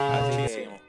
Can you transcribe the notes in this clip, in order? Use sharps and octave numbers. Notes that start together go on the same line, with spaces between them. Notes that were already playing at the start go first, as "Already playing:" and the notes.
Already playing: C#3
B2